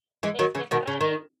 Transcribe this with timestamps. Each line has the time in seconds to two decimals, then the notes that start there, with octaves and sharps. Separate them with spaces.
0.23 E3 G#3
0.39 D#3 F#3
0.55 C#3 E3
0.71 B2 D#3
0.87 C#3
1.01 D#3